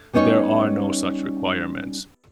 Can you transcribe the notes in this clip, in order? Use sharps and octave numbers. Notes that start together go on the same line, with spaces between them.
G3 B3 C#4 D#4 C#5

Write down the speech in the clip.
there are no such requirements.